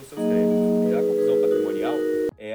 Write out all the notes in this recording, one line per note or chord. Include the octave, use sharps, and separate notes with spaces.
F#3 A#3 D#4 G#4 D#5
F#3 A#3 D#4 G#4 D#5
D#4 G#4 B4
D#4 G#4 B4
D#4 F#4 A#4
D#4 F#4 A#4